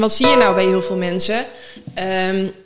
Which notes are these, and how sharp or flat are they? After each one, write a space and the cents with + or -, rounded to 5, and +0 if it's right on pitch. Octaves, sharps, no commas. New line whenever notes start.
B4 +0 E5 -35